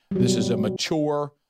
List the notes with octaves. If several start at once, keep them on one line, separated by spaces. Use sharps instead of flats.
B2 F#3 G3